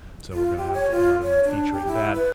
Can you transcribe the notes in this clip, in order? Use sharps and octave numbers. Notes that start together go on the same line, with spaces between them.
F4
G4
C#5
F4
C#5
D4
G4
E4
B4